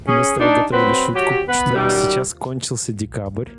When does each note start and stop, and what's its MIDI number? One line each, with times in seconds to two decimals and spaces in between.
0.08 0.34 61
0.08 0.34 68
0.39 0.64 62
0.39 0.64 63
0.72 1.08 54
0.72 1.08 60
0.72 1.08 71
1.15 1.41 54
1.15 1.41 67
1.48 1.74 59
1.48 1.74 71
1.75 2.19 42
1.75 2.19 51
1.75 2.19 55